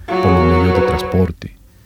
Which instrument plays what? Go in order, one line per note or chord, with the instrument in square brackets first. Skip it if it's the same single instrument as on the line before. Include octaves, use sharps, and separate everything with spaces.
[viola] F#3 [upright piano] F4
[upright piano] G#4
A#4
B4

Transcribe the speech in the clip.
por los medios de transporte,